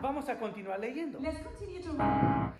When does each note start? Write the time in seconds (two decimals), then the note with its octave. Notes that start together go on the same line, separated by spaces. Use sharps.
1.99 C2 G#2 C#4 D#4
2.22 A2 C3 E3